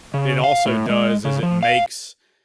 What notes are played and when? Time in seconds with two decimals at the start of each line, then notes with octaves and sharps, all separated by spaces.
0.14 C#3
0.44 F5
0.66 A2
0.89 G#3
1.25 C#3
1.43 F3
1.63 F5